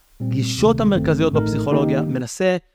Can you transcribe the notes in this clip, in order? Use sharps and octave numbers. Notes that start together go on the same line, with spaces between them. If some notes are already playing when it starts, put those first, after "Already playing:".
A#2 G3 C4
D2 C3 D#3 A3
A1 G2 D#3 A3 C4
A1 A2 A3 D#4 A#4
D#3 A#3 D#4 G4